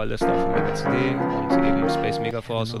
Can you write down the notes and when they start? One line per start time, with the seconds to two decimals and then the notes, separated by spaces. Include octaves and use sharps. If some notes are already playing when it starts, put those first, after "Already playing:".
0.21 F#2 F3 A#3 F4
0.53 G#1 G#2 D#3
0.85 C#2 C#3 G#3 C#4
1.17 C#2 C#3 F3 B3
1.50 D#2 C#3 F#3 C#4 F4
1.82 D#3 A#3 F4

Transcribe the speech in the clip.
Aleste auf dem Mega CD und eben Space Megaforce genau.